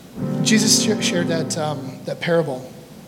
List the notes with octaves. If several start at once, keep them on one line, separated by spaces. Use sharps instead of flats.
A#2 D3 F#3 G3 C4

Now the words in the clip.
Jesus shared that, um, that parable